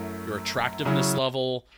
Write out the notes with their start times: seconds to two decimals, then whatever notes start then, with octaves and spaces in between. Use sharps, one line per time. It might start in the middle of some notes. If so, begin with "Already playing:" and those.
Already playing: F#2 F#3 A3 E4
0.85 C#3 F#3 C#4 E4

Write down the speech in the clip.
your attractiveness level.